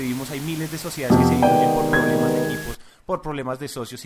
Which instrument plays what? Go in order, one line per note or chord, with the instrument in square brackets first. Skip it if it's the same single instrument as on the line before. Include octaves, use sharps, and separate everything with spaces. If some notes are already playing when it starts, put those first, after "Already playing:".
[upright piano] F2 C3 [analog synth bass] B3
[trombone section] C3 D#3 G#3 [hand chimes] D5 [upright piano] G5
[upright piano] G#6